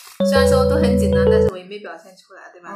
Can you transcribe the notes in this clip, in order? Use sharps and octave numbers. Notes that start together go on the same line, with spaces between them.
G3 C#5
E2 B4
C#3
E2
G3
E2
C#3 B4
A4